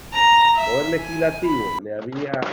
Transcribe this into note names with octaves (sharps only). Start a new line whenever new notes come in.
A#5
E5
G#5
B5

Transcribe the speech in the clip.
Poder Legislativo le había